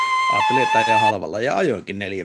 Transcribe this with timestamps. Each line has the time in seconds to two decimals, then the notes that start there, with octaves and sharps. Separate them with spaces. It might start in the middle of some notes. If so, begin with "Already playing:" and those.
Already playing: C6
0.41 A5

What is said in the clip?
Ajattelin, että ajaa halvalla, ja ajoinkin 4-5